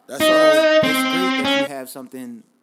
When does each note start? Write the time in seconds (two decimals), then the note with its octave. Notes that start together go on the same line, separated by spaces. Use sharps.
0.20 D#4
0.83 C4
1.45 C#4